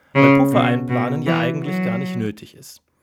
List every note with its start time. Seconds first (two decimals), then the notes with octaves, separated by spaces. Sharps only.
0.15 C#3
0.53 B2
0.89 B2
1.26 E3
1.63 F#3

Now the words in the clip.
weil Puffer einplanen ja eigentlich gar nicht nötig ist.